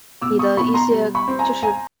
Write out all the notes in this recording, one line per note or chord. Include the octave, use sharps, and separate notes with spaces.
B2 D6 E6
C#6 D#6
B2 B5 C#6
A#5 C6
G3
B5 C#6
C4
G#5 A#5
G#5 A#5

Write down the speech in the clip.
你的一些就是